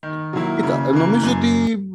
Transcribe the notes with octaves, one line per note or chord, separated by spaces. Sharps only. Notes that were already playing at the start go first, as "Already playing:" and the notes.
D#3
F#3 A#3 E4
C#3
E3 A#3
F#2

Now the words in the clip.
Κοίτα, νομίζω ότι